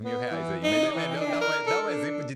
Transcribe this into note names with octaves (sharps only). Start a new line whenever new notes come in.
B3
E3
D#4
E3
D4
A#4
A4
D4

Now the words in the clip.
mil reais aí, mas Não, é melhor é. Dar, um, dar um exemplo de